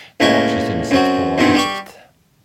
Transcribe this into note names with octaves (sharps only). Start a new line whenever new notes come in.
C#2 A2 G#3 A#3 A#4 C#6
F#2 C4 F#4
E2 G2 B2 D#3 C4
G3 G4 C#6